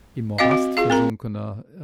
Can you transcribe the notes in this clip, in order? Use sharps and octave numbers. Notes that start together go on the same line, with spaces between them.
C4 F#4 D#5 F5
F#4
F4 G#4 F5
C4 A#4 A#5